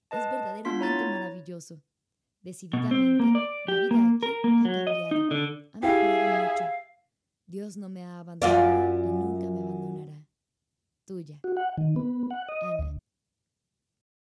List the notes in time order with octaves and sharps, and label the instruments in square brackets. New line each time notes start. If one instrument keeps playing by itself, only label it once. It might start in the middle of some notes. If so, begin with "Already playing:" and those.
[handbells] B4 D#5 A5
B3 D4 F4 C6 B6
E4 C#5 A#5 A6
[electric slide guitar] B2
C4
A#3
D5
G4
A#3
A#4
A#3
F#3
D#5
D#4
D3
[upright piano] E4 G4 [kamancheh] G#4 E5 [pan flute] F5
[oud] F#2 F4 D5
[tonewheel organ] F#4
F#5
D#3
B3
F#5
D#5
D2